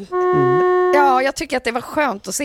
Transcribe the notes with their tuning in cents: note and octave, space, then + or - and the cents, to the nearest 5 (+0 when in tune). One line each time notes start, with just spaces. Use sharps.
F#4 -30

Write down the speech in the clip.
gud. Ja, jag tycker att det var skönt att se.